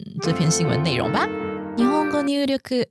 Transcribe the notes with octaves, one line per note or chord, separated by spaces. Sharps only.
G4
F2 D3 A3 C4 F4 A4
F2 D3 A3 C4 F4
G2 D#3 A#3 A4
G2 D#3 A#3
A#2 G3 D4 G4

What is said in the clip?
这篇新闻内容吧。日本語入力